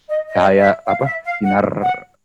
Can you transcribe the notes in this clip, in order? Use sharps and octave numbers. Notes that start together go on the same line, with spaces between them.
D#5
D#5
E5
F5
F5
E5
F5
F#5
F#5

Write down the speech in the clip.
cahaya apa sinar